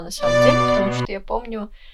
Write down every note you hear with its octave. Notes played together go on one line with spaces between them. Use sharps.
B2 B3 D5